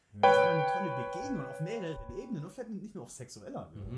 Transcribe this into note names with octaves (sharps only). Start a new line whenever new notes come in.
B4 C#5 G5